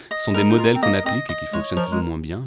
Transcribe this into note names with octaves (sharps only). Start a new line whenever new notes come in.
D#5
G3 A#4
D#4
F4 A#4
C4
A#3 D#5
C4 D#5
D#5
G#3 C#5
F3 A#4
G#3